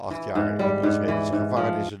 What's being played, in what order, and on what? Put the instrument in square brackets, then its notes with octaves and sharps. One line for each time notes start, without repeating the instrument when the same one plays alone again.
[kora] E3
G#2
G3
G#2
E3
G#2
F3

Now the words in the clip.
acht jaar in Israëlische gevangenissen